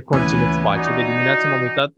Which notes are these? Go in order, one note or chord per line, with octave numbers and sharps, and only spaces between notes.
D2 E3 B3 C#4 B4 G#5
D#4 F#4 D5